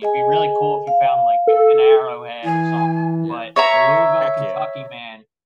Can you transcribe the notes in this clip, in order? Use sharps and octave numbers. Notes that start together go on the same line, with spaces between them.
G#4 D#5 G#5
F5
A4
E3 G#5
C#5 E5 A#5